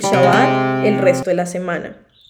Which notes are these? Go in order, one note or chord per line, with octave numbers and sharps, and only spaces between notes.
G3
C3
G#3
C3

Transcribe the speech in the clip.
Shabbat el resto de la semana.